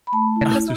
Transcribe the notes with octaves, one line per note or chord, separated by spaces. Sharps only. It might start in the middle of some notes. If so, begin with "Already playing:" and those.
B5
A3 A5
E4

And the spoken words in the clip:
Ach das du?